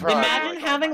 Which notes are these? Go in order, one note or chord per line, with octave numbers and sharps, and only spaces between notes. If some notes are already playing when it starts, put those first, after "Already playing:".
D#4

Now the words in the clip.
probably Imagine like having Almighty.